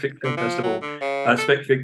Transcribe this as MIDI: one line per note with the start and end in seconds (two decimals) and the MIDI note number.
0.25 0.35 50
0.38 0.61 53
0.64 0.76 54
0.82 0.96 50
1.01 1.31 49
1.38 1.46 69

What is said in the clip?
Fiction Festival, uh, Spec